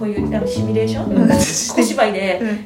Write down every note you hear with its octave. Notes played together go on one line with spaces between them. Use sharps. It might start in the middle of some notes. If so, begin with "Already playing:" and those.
D2
B4
A2
G#3 C#4
D#1 D2 G#2 C#5 A5